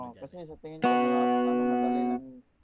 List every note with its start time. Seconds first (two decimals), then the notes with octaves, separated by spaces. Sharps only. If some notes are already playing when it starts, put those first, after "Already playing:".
0.84 B3 F#4